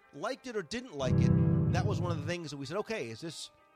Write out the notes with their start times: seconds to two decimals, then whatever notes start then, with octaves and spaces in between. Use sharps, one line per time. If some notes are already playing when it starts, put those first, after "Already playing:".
1.01 F1 D2 G2 D3 E3
1.60 A1